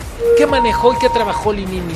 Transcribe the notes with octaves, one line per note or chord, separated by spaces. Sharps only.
A#4
A#5